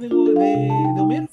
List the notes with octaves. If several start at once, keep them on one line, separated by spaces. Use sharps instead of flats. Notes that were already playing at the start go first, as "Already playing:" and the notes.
D4 F4
A4
D4 F5
G5
C3
A5
D#4
G5
D#4 G5